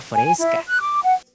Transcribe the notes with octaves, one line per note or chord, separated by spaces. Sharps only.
G#5
E4
F#6
D6
F#5